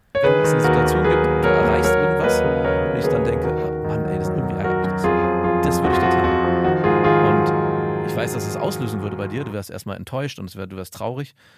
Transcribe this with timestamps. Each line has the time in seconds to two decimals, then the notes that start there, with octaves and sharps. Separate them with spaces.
0.15 C#5
0.24 D#3 G#4 B4
0.44 D#3
0.64 D#2 F#4 A#4
0.85 D#2
1.04 F#3 G#4 B4
1.24 D#2
1.44 F#3 A#4 C#5
1.64 D#2
1.84 F#3 A#4 C#5
2.04 F#3
2.24 D#2 B4 D#5
2.44 C#3
2.64 D#2 A#4 C#5
2.84 D#2
3.04 D#2 G#4 B4
3.24 D#2
3.44 D#3 F#4 A#4
3.64 D#3
3.84 D#3
4.04 F#3
4.25 F#2
4.44 F#3
4.64 F#3 F#4 A#4
4.84 F#2
5.04 F2 F4 G#4
5.24 F3
5.44 F3 F4 G#4
5.64 F2
5.84 F2 F#4
5.93 F4
6.03 F3 F#4
6.24 F2 F#4
6.44 F3
6.64 D#3 F#4
6.84 G#2 F4 G#4
7.04 D#3 F4 G#4
7.24 F#3